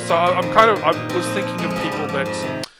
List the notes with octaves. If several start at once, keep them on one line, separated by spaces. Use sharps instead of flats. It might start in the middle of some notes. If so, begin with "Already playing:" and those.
Already playing: F2 A#2 F4
F3
F2
D#3
G2
D#3
A#2 D#4
F3 C4
A#2 A#3
F3
F2 G#3
G#3
C#3 F3 G3
G#2 G3
F3
F2
C3 D#3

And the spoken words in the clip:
So I, I'm kind of I was thinking of people that